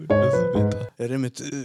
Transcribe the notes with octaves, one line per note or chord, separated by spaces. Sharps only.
G#2 C#5
F3 B4
G#2